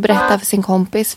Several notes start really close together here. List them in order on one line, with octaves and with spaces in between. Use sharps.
D4 B4 B3 C5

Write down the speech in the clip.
berättar för sin kompis